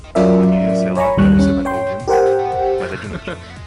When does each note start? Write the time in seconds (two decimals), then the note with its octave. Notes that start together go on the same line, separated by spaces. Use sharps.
0.15 F#3 C#4 F4 A#4 D5 E5
0.97 C#5 G#5 A#5 B5 C#6
1.17 A#1 D#2 G#2 G3 C#6 F#6
1.39 C#4
1.65 C#5 G5 C6
2.08 G4 A#4 C5 F#5 G5